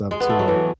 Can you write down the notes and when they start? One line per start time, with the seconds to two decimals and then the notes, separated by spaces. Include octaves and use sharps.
0.11 G#3
0.20 B3
0.29 A3
0.39 F#3
0.48 E3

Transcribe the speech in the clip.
of too.